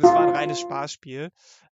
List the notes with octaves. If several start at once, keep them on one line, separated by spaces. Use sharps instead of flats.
F4